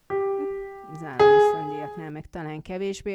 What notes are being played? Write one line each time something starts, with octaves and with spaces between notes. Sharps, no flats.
G4
G#4